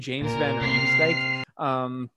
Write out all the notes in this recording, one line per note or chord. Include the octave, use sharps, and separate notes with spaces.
A#2 A#4
C3 F6 C7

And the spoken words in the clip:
James Van Riemsdyk, um,